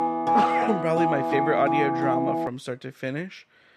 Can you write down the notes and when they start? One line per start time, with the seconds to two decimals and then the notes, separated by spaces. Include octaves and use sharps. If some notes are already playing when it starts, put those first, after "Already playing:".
Already playing: E3 B3
0.27 E3
0.62 B3
0.97 E3
1.31 E3
1.66 E3
2.02 E3